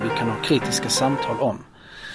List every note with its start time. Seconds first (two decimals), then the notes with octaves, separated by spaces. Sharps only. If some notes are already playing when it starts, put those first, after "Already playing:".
Already playing: C2 C3 D#3 C5
0.10 A#4
0.26 A#4
0.61 D2 D3 G3 C4
0.97 C5
1.03 A#4
1.11 A4
1.18 A#4